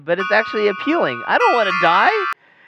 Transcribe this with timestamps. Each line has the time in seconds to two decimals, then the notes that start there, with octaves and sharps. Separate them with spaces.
0.19 C#6 D#6 F#6 D7 F7
1.40 D6 D#6 F6 B6 D#7 E7
1.70 C#6 D#6 A6 C7 D7
1.93 E6 F6 G6 B6 D#7 E7